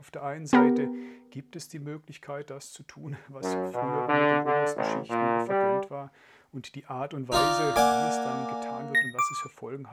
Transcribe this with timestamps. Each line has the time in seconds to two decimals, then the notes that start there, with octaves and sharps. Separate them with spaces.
0.53 B3 G4 A#4
3.41 F#2
3.73 B2
4.08 D3
4.46 D3
4.76 A1
5.09 A#2
5.48 G3
7.32 D#4 F4 D5
7.76 A#3 D5 F#5 G#5 D6
8.95 A#6
9.19 D6